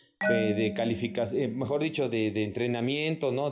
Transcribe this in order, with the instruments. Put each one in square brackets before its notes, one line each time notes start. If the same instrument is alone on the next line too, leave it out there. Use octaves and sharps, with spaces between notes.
[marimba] G3 D#5 F#6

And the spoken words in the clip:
de, calificación, eh, mejor dicho, de, entrenamiento, ¿no?